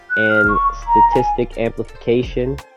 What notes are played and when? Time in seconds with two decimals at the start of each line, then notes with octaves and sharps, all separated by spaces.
0.10 F#6
0.29 F6
0.49 C#6
0.87 A#5
1.12 G#5